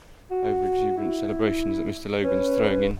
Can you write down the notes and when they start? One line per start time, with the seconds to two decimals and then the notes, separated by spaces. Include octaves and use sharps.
0.31 F#4
0.97 E4
2.23 C#4 B4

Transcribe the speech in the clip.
over exuberant celebrations that Mr. Logan's throwing in.